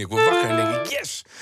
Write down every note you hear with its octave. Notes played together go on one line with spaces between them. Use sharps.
A4
F4
E4
D5